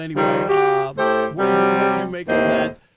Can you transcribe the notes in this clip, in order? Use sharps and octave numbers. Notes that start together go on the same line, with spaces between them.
D#3 F3 G3
F#4 G4
A2 A3 G4 A4 C5
C3 F#3 G3
D#2 A2 C3 C5 D#5